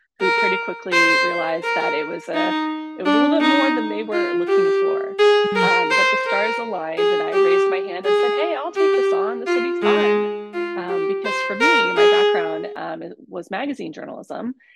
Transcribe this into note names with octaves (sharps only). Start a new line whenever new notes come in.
A#4
C5
A#4
D#4
D4
D#4
F4
G4
G#4
A#4
C5
A#4
G#4
G4
G#4
G4
F4
G#3
F4
G4
C5
A#4
G#4